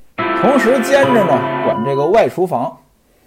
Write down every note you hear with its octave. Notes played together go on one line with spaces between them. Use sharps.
C3 A3 E4 F4
C#3 B5